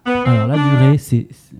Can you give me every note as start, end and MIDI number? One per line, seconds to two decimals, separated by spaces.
0.06 0.21 59
0.25 0.43 60
0.54 0.91 62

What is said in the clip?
Alors, la durée, c'est.